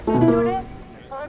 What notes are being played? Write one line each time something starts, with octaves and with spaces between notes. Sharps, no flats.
A3
B2
E4
A#3